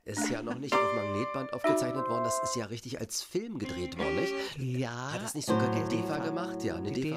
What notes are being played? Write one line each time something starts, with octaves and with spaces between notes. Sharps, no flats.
A3 D4
G4 D5 A#5 C6 D6
D#4 F#4 E5 B5
C5
C4
C#4 G4
A2 F#3 F#4 C5